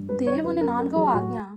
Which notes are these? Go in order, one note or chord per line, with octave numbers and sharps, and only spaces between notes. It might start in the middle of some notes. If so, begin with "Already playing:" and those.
Already playing: G2
G3 B4
D3 C#5
F#2 B4
F#2 A#4
A3 A#4
F#3 G#4
G4
A2 F#4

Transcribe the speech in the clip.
దేవుని నాలుగవ ఆజ్ఞ